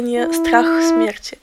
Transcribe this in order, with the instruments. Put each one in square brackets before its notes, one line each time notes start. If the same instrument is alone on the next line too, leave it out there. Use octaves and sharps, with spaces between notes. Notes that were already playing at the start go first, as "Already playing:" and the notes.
[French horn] E4